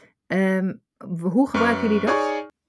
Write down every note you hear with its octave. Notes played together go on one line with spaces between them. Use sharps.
F#2 B4 C#6 F6
D#4 G#4 C#5 D5 G#5 C#6